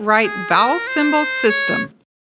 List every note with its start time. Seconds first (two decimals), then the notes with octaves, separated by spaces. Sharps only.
0.24 G#4
0.56 A#4
0.88 C5
1.49 C#5